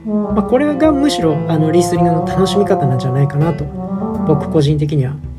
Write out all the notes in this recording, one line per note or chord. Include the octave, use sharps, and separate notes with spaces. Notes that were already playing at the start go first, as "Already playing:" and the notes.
A3
G#3
G3
F3
E3
F3
F#3
F3
F3
F#3
F#3
G3
A3
G3
F#3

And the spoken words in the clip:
まあ、これがむしろあのリースリングの楽しみ方なんじゃないかなと僕個人的には